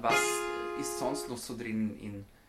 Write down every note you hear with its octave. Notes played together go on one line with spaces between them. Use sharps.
F4 G#4